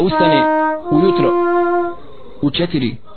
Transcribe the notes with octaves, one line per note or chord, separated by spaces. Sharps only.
D#4
F4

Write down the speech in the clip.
ustane ujutro u četiri